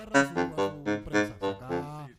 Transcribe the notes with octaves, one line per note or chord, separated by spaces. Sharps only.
C#3
F2
G2
G#2
G#2
G2
F2